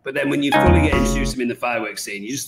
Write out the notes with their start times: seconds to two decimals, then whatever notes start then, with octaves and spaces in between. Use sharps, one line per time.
0.52 C#2 D#4 G#5
0.66 E2
0.92 F1 C#3 F4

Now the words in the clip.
But then when you fully get introduced to them in the fireworks scene, you just